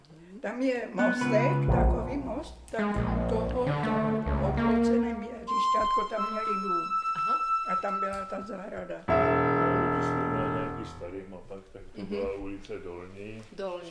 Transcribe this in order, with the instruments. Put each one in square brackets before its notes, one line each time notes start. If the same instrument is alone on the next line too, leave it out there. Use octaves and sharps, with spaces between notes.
[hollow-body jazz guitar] B3
C#2 B4
[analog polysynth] A#1
[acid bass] G#3
A#1
D3
A3
C#2
A#3
[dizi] C6
E6
[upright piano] E1 E5 E6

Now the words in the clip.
Tam je mostek, takový most, tak u toho, to oplocené hříšťátko, tam měli dům. Aha, A tam byla ta zahrada. No, kdybyste na nějaký starých mapách, tak to byla ulice Dolní, Dolní.